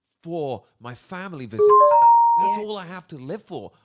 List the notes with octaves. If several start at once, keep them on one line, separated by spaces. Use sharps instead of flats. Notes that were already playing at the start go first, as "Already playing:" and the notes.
G#4
C6
D5
A#5
A#5